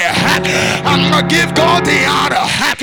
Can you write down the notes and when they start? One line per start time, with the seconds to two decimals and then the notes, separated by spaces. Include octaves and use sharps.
0.16 F#1 F2 D#3 F#3
0.85 F#1 F2 C#3 F3
1.55 F2 C#3 F#3 A4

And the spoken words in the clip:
I'm going to give God the honor